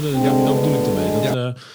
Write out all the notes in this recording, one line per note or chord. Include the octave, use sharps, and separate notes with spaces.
D2 D3 G#3 C4
B3
G#3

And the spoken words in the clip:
Dat, Ja. dat, dat bedoel ik ermee. Dat, Ja.